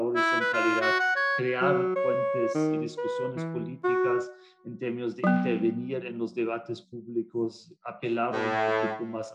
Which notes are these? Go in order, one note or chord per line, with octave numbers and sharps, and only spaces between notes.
E4
B4
F4
F#4
F#5
C#5
F#3
C#5
D#3
B4
E3
F#4
F#3 B3
A2